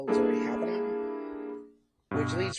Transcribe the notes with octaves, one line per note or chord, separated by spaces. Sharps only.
G3 A#3 D4 E4 G#4 A4
G2 B2